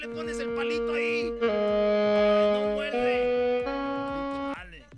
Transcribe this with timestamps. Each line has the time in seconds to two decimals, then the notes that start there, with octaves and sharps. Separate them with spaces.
0.03 A#3
1.41 A#3
1.48 G#3
2.93 B3
3.66 C#4